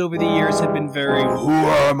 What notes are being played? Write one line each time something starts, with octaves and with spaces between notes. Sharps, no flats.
G2 E3 G3 G#3
B1 C3 G#3 C4